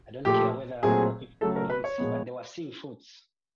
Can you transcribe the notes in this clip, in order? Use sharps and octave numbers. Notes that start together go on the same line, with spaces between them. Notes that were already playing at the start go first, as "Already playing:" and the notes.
A#2 F3 A3 G4
A#2 F#3 A3 C4 G#4
C#3 F#3 A3 A4
A#4
B4
C#5
A#2 F3 G#3 B3